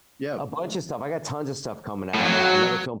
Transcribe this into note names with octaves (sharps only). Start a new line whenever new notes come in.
A2
F2
F#3